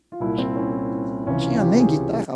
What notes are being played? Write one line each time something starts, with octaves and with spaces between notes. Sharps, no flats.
F4
C2 A#2 E4
C4
C#4
C#2 C3 E3 C#4
F4
G4
G#4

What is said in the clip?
Não tinha nem guitarra,